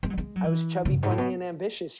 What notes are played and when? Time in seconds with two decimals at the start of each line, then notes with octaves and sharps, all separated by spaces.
0.03 G#3
0.10 F#3
0.18 G#3
0.36 F#3
0.44 E3
0.85 D3
0.95 F#2
1.03 G#2
1.11 A2
1.18 B2